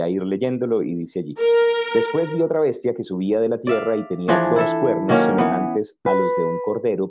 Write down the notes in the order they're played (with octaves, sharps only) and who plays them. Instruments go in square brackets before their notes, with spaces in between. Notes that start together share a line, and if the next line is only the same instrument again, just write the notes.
[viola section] A#4
[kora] D5 E5 F5
E3 F3 D4 G#4
E4 A4 E5
D#3 F#3 A#3 C#4
E3 B3
[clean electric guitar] B4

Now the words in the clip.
a ir leyéndolo y dice allí. Después vi otra bestia que subía de la tierra y tenía dos cuernos semejantes a los de un cordero,